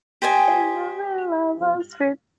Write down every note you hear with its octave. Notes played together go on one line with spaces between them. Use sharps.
G4 C5 D#5 G#5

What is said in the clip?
in the middle of a street.